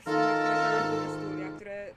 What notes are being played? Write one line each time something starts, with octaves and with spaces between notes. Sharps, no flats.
D#3 F4 A4 A#4
G#2